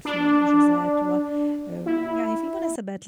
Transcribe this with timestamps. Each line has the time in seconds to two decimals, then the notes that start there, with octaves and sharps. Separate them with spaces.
0.05 D4
1.86 E4